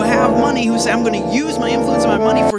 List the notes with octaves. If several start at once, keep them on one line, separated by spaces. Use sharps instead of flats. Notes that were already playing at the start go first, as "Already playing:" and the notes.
Already playing: D2 C#3 E3 A#3 D4
C#5
A#4
D2 C#3 E3 A#3 D4 F4
D2 C#3 E3 A#3 D4 A4
A#4
D5
F2 D3 A3 A4